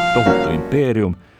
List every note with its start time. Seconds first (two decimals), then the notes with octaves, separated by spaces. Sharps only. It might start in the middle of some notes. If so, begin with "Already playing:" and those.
Already playing: F3 F5
0.26 A#3 C#4 F#4